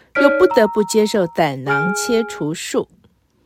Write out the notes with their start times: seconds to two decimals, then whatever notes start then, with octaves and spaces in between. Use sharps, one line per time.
0.15 D#4 C#5 D5 F6 B6 D7
0.50 A#5 E6
1.67 G#4 G#5 F6 D7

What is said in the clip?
又不得不接受胆囊切除术。